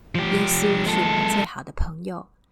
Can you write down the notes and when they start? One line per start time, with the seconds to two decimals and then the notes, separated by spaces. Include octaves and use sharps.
0.15 F3 G4
0.86 G#3 A4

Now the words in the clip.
耶稣是我们最好的朋友，